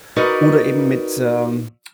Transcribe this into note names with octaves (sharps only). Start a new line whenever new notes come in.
D#4 F#4 A#4 B4 D5 D#5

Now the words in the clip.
Oder eben mit ähm,